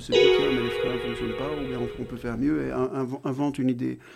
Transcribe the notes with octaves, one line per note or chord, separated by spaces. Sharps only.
F#4 G#4 A#4 B4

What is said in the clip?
se dit, tiens, mais les freins ne fonctionnent pas, ou bien on peut faire mieux, et invente une idée.